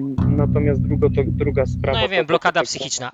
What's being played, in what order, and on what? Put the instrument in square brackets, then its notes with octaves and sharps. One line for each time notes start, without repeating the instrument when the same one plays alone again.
[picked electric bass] F1 B1